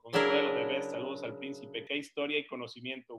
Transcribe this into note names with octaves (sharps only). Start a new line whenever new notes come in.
C#3 F#3 D4 E4 G#4 A#4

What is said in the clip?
Consuelo de Best, saludos al príncipe. Qué historia y conocimiento.